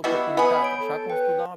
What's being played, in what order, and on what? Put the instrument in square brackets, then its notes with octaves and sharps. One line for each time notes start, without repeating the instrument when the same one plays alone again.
[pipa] G3 B3 F#4 [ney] E4 [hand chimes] D#5 F#5 E6
[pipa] B3 G#4 [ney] B5
[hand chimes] C#5 D7
[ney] A4
[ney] B4 [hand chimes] G5